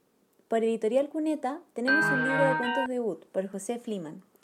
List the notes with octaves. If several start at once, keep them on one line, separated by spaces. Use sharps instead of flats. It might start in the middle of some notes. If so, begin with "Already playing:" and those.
G#3 E4 G#4 G6
D#3
D#4
B4 F#5 A#5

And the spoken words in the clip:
Por Editorial Cuneta tenemos un libro de cuentos debut por José Fliman,